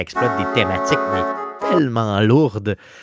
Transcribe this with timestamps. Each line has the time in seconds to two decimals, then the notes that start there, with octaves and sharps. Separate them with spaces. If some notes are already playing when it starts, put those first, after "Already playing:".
0.15 F#3 A3 C#4 F#4
0.51 G#4
0.88 G#4 B4
1.12 F#4 A4
1.36 G#4
1.61 G#3 C#4 E4 G#4